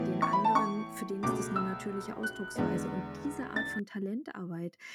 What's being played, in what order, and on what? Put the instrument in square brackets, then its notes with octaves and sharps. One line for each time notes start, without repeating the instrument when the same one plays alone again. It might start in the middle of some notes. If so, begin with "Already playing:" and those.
Already playing: [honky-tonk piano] A2 E3 B3
C#6
B5
A5
C#6
C#2 B2 A3 D6
E6
F#6
E2 D3 G#3 B3
A6